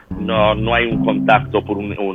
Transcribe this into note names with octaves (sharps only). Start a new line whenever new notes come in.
F#2
B1
D3 G3 C4
F#2 C3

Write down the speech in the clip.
no, no hay un contacto por un,